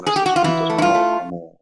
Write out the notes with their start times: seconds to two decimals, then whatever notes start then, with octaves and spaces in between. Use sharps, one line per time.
0.07 G#4
0.16 G4
0.26 F#4
0.36 F4
0.44 E3 E4
0.70 A3
0.78 E4
0.82 F4
0.95 A3